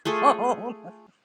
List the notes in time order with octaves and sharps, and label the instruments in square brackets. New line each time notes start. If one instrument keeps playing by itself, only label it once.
[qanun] A3 F4 G#4 A4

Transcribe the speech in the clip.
phone.